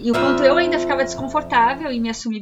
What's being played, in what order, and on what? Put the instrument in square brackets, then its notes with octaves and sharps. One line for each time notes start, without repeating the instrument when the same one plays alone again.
[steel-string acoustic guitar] F2 F3 E5